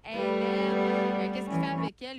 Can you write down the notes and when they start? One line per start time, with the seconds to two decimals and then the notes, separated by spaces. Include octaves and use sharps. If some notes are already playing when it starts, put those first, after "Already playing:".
0.13 G3 A3 B4
0.68 B3
1.46 E3 C#4